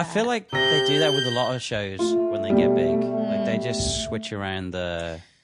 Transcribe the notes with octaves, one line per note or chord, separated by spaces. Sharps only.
C3 G6 A#6
A3 F4
B2 G3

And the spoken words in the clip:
I feel like they do that with a lot of shows when they get big. Like Mm. they just switch around the